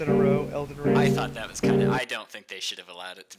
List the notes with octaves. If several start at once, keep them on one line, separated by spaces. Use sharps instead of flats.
C#3 G3 A#3
C#3 G3 A#3
C#3 G3 A#3